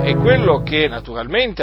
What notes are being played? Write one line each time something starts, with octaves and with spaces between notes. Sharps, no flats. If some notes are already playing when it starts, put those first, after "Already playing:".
Already playing: C#3 E3
B1 A2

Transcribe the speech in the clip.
e quello che naturalmente